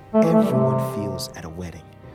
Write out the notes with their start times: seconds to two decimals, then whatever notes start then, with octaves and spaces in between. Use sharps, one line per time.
0.14 A3
0.23 E3
0.32 A3
0.42 G3
0.51 C3